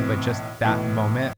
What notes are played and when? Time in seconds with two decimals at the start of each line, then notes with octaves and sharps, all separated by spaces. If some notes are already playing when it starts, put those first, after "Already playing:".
Already playing: B1 A2 E3 C4
0.64 B1 A2 E3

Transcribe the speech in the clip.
But just that moment